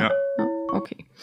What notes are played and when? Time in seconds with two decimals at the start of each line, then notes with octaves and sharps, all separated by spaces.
0.10 C#5
0.39 E4
0.69 C#6